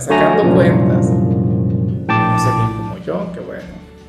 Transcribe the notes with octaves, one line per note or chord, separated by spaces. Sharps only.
D3 F#3 A3 G#5 A#5 A#6
C2 F#2 A#2 D3 F3
A#1 A2 G5 A5 D6